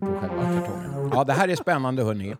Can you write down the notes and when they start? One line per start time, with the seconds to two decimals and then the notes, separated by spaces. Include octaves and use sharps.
0.02 G3
0.30 F3
0.86 C#3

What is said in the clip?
på själva kartongen. Ja, det här är spännande hörni.